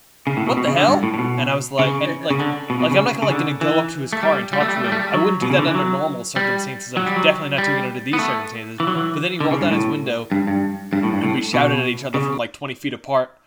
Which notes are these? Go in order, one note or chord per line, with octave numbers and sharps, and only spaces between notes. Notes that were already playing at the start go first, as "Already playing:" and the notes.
C#3
A2
B2
B2
C#3
D3
G2
A2
A2
B2
C#3
C#3
D3
B2
B2
C#3
C#3
D3
E3
A3
G3
G3
A3
G3
A3
G3
A3
G3
F#3
B2
C#3
D3
E3
F#3
G3
F#3
G3
F#3
G3
B3
A3
E3
F#3
E3
D3
C#3
G2
A2
G2
G2
G2
A2
G2
A2
B2
C#3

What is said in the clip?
"What the hell?" And I was like, and like, like I'm not gonna like gonna go up to his car and talk to him. I wouldn't do that under normal circumstances. I'm definitely not doing it under these circumstances. But then he rolled down his window, and we shouted at each other from like 20 feet apart,